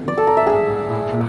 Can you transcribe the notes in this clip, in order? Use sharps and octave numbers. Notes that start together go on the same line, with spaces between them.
D5
A4
A#5
E5
G#4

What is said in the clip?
¿no? a, la